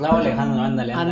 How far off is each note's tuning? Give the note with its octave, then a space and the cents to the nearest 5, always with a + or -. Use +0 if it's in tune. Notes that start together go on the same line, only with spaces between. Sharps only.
A3 +40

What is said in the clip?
Raúl Alejandro, ándale, ándale.